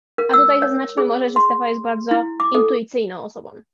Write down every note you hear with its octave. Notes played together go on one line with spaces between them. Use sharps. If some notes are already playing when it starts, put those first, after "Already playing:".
A#4
E6
C#5
G#4
C6
E4
D6
A4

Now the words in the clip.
A tutaj zaznaczmy może, że Stefa jest bardzo intuicyjną osobą.